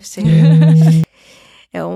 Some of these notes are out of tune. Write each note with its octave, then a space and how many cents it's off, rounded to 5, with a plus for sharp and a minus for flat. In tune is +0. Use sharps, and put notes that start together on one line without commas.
D#3 +45